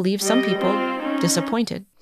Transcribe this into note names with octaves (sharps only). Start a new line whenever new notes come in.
G3 D#5
C4 F4
C#4 D#4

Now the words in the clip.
leave some people disappointed.